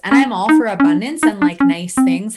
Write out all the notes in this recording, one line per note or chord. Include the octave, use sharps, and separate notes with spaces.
C#4
D#4
C#4
D4
D#4
D4
C#4
C4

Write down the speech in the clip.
And I'm all for abundance and like nice things.